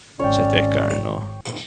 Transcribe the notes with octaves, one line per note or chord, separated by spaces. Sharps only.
G#1 C#4 C#5 D5 G5